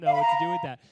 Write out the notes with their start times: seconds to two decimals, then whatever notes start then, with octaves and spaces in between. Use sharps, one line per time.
0.04 F5
0.12 B5
0.21 A#5